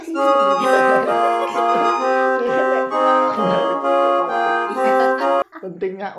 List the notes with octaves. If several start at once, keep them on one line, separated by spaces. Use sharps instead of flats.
C#4 G#4 F6
D#6
F6
D#6
C4 G4
A#3 F4 G#4
C6
A#3 F4 G#4 C#6
D#6
D#6
C4 G4
C4 G4
C4 D#4 G#4 C#6
G5
F5
A#3 C#4 G#4 D#5
C#4 F4 G#4
A#3 F4 G#4 G5
C4 G4
C#4 F4 G#4 A#5